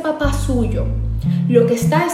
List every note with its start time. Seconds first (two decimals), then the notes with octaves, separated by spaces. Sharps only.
0.24 G1
0.79 A1
1.23 C#3 F3
1.82 D#3 E3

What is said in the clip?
papá suyo lo que está es